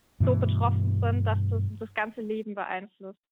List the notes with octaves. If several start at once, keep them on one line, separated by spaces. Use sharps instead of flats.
G2 B2 E3 A3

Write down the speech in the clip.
so betroffen sind, dass das das ganze Leben beeinflusst.